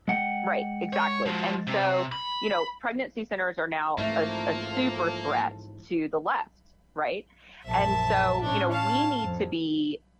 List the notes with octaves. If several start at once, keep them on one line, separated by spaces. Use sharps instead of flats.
G#3 F#5 G5
C#5
F3 F#4
C3
B5
G#2 E3 F3 A3 A#3 A4
A#1 F#2 E5 A5
A2 C#4 D4
F5 A5
F2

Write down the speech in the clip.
Right, exactly. And so, you know, pregnancy centers are now a, a super threat to the left, right? And so, you know, we need to be